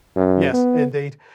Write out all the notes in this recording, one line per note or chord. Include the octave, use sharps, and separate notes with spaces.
F#2
B3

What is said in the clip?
Yes, indeed.